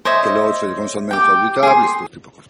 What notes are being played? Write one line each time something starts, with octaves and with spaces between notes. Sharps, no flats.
C5 C#5 D#5 E5
G4 G5
G#4 C6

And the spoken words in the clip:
que luego son menos auditables, todo tipo de cosas.